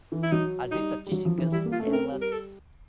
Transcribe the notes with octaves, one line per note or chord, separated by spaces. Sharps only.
E3
E4
F#3 D#4
G3 D#4
G3
F#3
F3
E3
G3 E4
A#3
F4
A3
C#4
C4 A#4
G3
A#4
A4